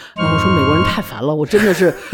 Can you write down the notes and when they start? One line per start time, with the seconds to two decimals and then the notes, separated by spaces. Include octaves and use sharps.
0.18 F2 G#2 D#4 C5 C#6 F6